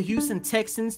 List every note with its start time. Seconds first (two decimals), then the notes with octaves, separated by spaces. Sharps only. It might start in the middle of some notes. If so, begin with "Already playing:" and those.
0.09 C#4
0.17 D4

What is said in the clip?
Houston Texans